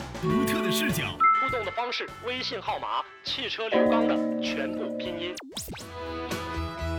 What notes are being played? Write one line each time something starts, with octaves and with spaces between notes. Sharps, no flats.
A3 F#4
E6 C7
A#3 D#4 C5 D5 D#5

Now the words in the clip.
独特的视角，互动的方式，微信号码：汽车刘刚的全部拼音。